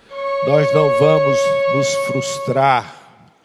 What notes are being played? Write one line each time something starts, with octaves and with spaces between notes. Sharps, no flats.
C#5 C#6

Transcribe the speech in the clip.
Nós não vamos nos frustrar,